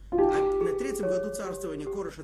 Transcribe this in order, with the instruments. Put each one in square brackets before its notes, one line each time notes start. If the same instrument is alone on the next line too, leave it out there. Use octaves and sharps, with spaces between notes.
[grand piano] F4
[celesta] D#4 [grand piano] G4
[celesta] G#4
C#5
G4
G4